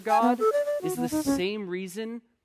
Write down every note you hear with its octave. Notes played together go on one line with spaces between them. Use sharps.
G#5
B3
A4
D5
D5
F#4
B3
D#4
C#4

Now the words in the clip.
God is the same reason